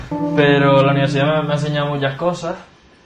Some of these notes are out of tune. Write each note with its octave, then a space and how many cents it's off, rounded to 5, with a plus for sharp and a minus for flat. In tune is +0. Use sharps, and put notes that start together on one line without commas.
E3 +0 D4 +0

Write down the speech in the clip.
Pero la universidad me, ha enseñado muchas cosas.